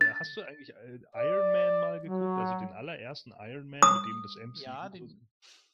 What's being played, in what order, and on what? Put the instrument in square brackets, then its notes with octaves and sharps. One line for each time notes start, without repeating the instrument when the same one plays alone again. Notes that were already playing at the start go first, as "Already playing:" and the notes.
[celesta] A6
[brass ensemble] D5
F#3
[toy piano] D#6